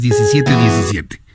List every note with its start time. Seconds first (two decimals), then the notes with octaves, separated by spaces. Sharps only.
0.11 G#4
0.46 E3 B3 F#4